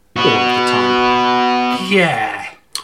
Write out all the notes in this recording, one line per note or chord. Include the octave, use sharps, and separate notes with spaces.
B3 F#4